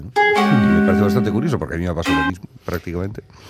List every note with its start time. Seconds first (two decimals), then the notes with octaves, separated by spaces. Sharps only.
0.16 G#4
0.36 G#3 C#4 G4 F#5
2.06 C#4 C5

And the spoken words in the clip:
¿no? Y me parece bastante curioso porque a mí me pasó lo mismo prácticamente.